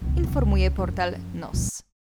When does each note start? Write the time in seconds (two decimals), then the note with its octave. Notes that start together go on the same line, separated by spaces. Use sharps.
0.01 C#2 B2
0.24 C#2
0.78 F#2 F3
1.53 A#2 C4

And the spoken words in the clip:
informuje portal NOS.